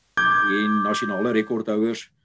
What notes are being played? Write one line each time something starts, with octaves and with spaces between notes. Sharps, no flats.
D6 G6 G#6